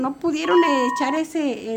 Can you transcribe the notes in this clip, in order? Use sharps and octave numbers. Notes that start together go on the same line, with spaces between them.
C#6
B5
A#6
C6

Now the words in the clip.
no pudieron echar ese,